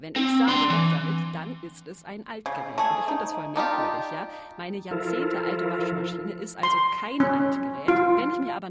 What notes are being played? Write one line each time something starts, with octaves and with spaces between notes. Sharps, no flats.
C4
D4 C6
E3
C#3
A3 G#4
D#4
D4 D#4 F4 G4
F3 E4 F4 A4 A#4
C6
C#4
F4